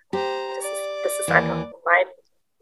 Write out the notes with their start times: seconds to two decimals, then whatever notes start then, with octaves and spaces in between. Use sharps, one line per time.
0.13 G4 C5 A#5
0.62 D5
1.28 D#2 E3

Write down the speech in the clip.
das ist, das ist einfach mein